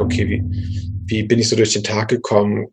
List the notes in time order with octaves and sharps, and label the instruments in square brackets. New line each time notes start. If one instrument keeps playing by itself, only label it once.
[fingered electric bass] G1 F2 G#2 B3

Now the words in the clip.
okay, wie, wie bin ich so durch den Tag gekommen?